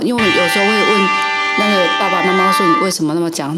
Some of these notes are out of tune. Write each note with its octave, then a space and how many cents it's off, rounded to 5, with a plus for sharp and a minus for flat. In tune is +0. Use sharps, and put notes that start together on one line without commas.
D4 +0 G4 +10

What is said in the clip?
因为我们有时候会问那个爸爸妈妈说你为什么那么讲？